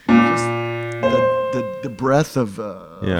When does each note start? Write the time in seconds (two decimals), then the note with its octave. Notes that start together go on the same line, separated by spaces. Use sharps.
0.09 A#2
1.03 C5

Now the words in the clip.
just the the the breadth of uh, Yeah.